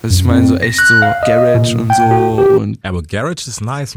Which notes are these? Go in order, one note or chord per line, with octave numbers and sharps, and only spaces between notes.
F#2
C4
A#6
F#6
F5
D#5
A#2
G5
F#4
G4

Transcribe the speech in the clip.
Also ich meine so echt so Garage und so und Ja, aber Garage ist nice,